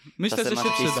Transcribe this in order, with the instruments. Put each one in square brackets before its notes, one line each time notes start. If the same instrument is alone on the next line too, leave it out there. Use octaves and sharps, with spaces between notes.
[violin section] A3 B5 [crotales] C#6 D#7